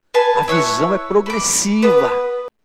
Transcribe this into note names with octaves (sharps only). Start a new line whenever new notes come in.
B4 G#5 A5
E4 C#5 E5 F#6
B5 D6
B3 B4